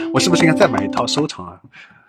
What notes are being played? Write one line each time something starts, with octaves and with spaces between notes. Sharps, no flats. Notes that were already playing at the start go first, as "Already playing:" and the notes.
Already playing: E4
C4
D4
C4
D4
C4
D4